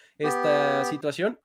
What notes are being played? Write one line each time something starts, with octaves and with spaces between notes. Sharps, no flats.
B3 G4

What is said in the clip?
esta situación?